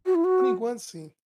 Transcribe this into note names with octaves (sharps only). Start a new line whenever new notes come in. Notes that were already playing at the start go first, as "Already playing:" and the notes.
F#4
E4
F#4